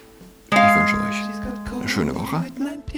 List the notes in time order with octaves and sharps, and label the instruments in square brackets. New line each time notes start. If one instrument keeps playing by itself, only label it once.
[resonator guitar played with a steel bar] G#3 F5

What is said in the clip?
ich wünsche euch eine schöne Woche.